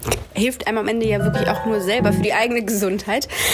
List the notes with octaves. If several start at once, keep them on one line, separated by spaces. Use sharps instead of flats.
C2
D2 F3 D#5 E5 F#6
B4 C5 G5 F#6 G#6 A#6
C#5 A5
C#5
G#1 G#2 E3 F#3 G#5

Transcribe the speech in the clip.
Hilft einem am Ende ja wirklich auch nur selber für die eigene Gesundheit.